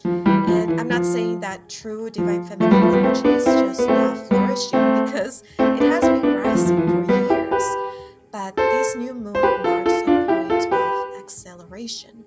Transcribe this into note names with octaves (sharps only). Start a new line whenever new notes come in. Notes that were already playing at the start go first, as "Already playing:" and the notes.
F3
E3 G3
F3
E3
F3
F3
F3 A3
G3 B3
F3 A3
G3 B3
A3 C4
B3 D4
C4 E4
B3
A3 C4
G3 B3
A3 C4
A3 C4
B3 D4
C4 E4
B3 D4
A3 C4
F3
F3
E3
F3
G3 B3
E4 G4
G4 B4
A4 C5
C5
G4 B4
F4 A4
F4 A4
D4 F4
E4 G4
F4 A4
G4 B4